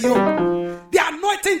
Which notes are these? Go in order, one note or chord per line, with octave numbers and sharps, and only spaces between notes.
B3
G3
D#4
F3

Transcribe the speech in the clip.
yoke. The anointing